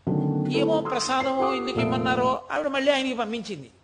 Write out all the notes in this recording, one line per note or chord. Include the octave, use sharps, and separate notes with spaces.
D3 D#3 F#3 A3 B3 C#4
A3 C4 E4 A4 B4
C6 D#6 E6
C5 C#5 C7
F4 G4 A4 F#5 D6 D#6
F1 A#2 A4 E5 E6 D7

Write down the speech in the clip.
ఏమో ప్రసాదమో ఎందుకు ఇమ్మన్నారో ఆవిడ మళ్ళీ ఆయనకి పంపించింది.